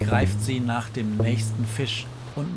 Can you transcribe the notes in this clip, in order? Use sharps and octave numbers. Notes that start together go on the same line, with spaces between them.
G#2
G#2
F#2
G#2
A2
A2
B2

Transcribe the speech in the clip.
greift sie nach dem nächsten Fisch und